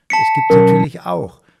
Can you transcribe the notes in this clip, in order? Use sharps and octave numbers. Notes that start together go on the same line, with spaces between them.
A5 B6 C#7
B2 F#3 C#4 A#4